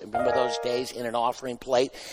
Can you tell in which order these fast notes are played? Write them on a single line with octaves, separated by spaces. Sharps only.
F5 D#5 D5 G#5 A#4